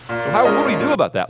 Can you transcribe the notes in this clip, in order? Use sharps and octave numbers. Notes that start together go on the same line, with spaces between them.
A#2
G#3 C#4 A#4 D#5
A#2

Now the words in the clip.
So how, what do we do about that?